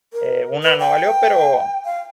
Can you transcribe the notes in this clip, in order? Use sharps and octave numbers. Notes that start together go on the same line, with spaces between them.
A#4
B4
G5
F5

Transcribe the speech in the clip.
Eh, una no valió, pero